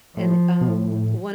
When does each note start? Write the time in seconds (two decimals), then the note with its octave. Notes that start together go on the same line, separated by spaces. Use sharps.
0.16 A2 F3
0.61 B2
0.68 A2